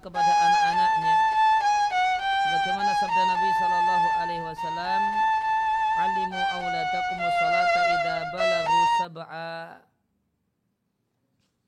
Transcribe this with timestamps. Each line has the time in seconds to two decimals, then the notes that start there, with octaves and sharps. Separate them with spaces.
0.17 G#5
0.76 A5
1.04 A5
1.34 A5
1.63 G#5
1.93 F#5
2.22 G5
2.81 G#5
3.11 A#5
3.39 A5
4.58 A#5
4.87 A5
5.16 A5
5.45 A5
6.33 G5
6.63 F#5
7.21 F5
8.39 E5
8.68 A#5